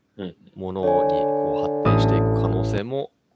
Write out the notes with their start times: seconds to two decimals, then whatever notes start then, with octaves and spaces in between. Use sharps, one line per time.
0.83 D3 C#5 G#5
1.85 A1 D#6